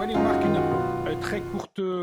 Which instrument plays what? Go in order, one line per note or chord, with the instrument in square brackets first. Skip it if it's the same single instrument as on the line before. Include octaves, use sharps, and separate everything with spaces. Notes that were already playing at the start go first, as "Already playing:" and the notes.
Already playing: [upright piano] F#4
[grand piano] F#2 C#3 G#3 D#4 [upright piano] F4
[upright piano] F#4
[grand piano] F#2 D#3 G#3 D#4 [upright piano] F4
[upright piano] F#4
[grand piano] B2 F#3 B3 F4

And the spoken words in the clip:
Allez, on marque une très courte